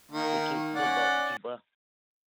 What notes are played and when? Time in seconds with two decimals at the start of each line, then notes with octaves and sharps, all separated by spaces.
0.11 D#3 A#3
0.75 C#4 D5 F#5